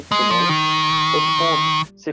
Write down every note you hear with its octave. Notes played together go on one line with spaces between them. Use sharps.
G#3
F3
D#3